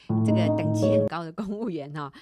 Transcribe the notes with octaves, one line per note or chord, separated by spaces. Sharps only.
A2
D#4
D#4
A2
G#3 C#5